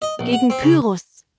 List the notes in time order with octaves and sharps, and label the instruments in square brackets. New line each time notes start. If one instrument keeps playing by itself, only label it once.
[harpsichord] D#5
A#1
F#5
C4
C#3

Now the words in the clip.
gegen Pyrrhus